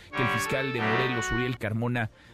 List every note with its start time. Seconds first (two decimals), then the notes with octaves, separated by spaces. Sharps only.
0.12 D3 G3 D4 C#5
0.45 A4
0.77 B2 F#3 A3 D4 G4
1.11 F#4